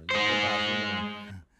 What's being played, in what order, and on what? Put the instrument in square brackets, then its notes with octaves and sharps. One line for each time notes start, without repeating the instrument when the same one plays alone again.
[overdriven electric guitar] G#3 C5